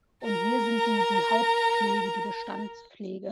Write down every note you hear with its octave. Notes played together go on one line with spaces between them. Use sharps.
A#4 A#5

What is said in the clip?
Und wir sind die, die Hauptpflege, die Bestandspflege.